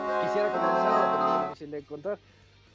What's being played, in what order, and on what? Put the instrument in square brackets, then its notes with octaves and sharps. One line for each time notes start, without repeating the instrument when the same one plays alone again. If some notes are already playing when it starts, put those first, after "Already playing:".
Already playing: [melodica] G#3 C#4 F#4
C5
F#3 A3 C4 C5
C#5
C5
D#5
C#5
C5
G#4
A4